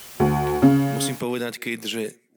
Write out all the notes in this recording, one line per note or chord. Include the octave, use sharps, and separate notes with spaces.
D2
C#3